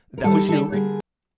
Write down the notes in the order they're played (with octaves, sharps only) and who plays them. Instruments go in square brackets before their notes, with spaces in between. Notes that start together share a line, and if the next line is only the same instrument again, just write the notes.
[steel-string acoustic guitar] A#4
D#3 G3 A#3 A4
A4
D3 G3 A#3 G#4